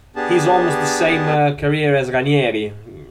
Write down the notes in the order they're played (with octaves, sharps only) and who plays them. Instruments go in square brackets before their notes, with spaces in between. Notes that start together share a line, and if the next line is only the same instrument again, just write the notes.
[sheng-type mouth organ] B3 D4 G4 G#4 A5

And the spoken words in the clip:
he's almost the same uh, career as Ranieri.